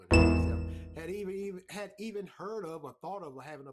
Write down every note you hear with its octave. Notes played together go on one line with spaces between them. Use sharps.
G#1 E2 E7